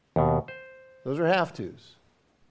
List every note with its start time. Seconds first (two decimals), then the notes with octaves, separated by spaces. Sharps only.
0.16 D#2 B2
0.48 C5